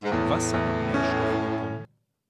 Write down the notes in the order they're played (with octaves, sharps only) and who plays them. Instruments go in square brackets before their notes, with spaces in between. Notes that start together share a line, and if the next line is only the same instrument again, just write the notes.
[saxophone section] G#2
[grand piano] E2 [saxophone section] A2
[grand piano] E2
C#4